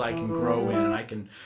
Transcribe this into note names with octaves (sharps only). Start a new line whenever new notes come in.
E3
E3
B3
G3
E4